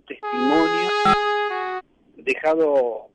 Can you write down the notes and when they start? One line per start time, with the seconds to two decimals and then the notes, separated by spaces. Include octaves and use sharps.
0.24 G#4
1.08 G#4
1.50 F#4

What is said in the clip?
testimonio dejado